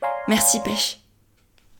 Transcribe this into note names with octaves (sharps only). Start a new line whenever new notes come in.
C#5 D5 F5 G#5 A#5 C6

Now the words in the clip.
Merci pêche.